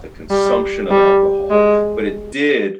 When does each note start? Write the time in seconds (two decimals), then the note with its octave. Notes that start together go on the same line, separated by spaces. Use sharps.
0.30 G3
0.90 G3
1.51 G#3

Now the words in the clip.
the consumption of alcohol, but it did